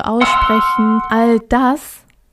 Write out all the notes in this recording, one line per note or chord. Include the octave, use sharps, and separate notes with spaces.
F#5 C6 E6 F6